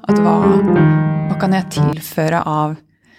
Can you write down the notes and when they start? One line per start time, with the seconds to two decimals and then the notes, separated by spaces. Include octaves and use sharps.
0.09 G#3
0.42 G3
0.59 G3
0.68 F3
0.76 D#3
1.77 D3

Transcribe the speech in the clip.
At hva, hva kan jeg tilføre av